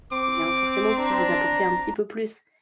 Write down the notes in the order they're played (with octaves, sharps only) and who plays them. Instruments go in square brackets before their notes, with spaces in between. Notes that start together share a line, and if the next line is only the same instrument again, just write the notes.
[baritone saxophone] C4 [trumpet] D6
[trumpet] D4 [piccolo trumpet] A#5